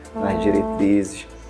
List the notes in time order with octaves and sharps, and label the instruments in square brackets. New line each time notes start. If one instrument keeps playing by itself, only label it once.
[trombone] A3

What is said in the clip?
nas diretrizes,